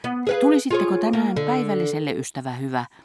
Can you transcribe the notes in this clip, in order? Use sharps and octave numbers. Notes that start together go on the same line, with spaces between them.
B3
G#4 B4 F5
F4 G#4 C#5
A#3
D3